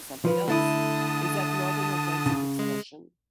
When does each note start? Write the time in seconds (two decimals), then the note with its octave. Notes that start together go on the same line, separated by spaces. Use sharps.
0.25 F3 B4
0.48 D3 A3 E4 A5 D#6
2.26 C#3
2.59 G#3